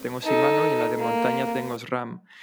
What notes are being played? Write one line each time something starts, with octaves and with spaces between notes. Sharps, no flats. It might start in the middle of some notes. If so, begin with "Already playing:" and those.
D#4 A4
A#3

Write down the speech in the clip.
tengo Shimano y en la de montaña tengo SRAM.